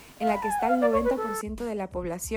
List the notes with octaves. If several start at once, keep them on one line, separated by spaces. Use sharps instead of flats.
F5
B5
A5
G#5
F#5
F5
D5
C#5
B4
A4